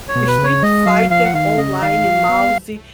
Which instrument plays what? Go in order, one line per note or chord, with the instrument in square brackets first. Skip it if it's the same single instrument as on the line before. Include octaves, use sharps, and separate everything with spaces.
[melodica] C#5
[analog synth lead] B2
[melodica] B4
[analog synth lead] C#3
[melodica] C#5
[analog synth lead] G#3 [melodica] D#5
[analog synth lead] F#3 [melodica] F5
[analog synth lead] F3 [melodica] F5
[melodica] F#5
[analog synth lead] D#3 [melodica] F5
[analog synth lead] C#3 [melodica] D#5
[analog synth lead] D#3 [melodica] F5
[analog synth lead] F3
B3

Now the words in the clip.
Street Fighter Online Mouse